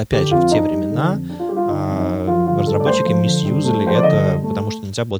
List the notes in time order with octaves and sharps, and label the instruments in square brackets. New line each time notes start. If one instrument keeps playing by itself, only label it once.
[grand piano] D3 G4
F2 F4
D4 D#4
G3
D3
F2
D4
F4
G3 G4
F4
D3 D#4
F2
D#4
D4
F3 F4
D3 F4
G2 A4
D5
A3 C5
F3
D3
G2
A3
F3 C5
D5
D3 D#5
G2
A3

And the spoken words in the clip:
опять же, в те времена а, разработчики мисюзали это, потому что нельзя было